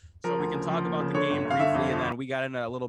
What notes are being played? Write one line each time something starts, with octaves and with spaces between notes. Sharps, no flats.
F3 A#4
D2
C#3
F3
A#3
C#3
D3 C#5
G1
G1
F5
D3 E5
F2
F3